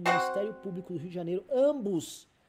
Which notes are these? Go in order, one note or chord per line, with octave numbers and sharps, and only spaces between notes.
C4 F#4 C5 F#5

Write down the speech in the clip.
o Ministério Público do Rio de Janeiro, ambos